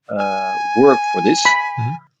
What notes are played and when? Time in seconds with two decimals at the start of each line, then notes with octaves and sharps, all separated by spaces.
0.18 G#5
1.45 B5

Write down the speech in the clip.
uh, work for this. Mm-hmm.